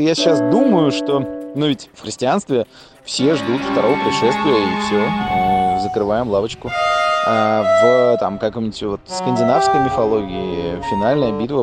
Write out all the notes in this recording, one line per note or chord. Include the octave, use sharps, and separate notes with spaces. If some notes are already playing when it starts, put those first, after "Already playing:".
D4 B4 C#5 E5
C#2 C#4 D5
G3 A5 C#6
G#3 G#4
F#5
D#5 F5
E5
F#3
E5
G4
C#3
C#3
A#5
D3